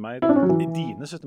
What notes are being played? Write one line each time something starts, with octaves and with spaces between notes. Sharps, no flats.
E4
D4
C#4
F#3
E3